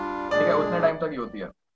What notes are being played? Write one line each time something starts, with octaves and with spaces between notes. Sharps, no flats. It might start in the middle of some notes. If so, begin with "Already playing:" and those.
Already playing: G3 D4 F4
A#2 G#3 D4 G#4 D5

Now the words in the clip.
ठीक है उतने टाइम तक ही होती है।